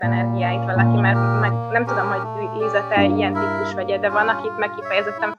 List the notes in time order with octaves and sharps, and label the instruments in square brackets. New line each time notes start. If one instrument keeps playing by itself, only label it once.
[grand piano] A#2 [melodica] G3
[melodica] A#3 C#4
[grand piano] A#2 [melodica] C#4
[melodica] G4 A#4
A#3
C#4 G4 A#4
A3
C#4 G4 D5
[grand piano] G2 [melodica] A#3
[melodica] E4 A#4 E5
A#3
C#4 F4
F4
C#5 E5
E4